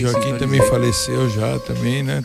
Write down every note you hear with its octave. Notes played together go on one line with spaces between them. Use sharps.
C#5
C5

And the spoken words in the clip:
Joaquim sintonizei. também faleceu já, também, né?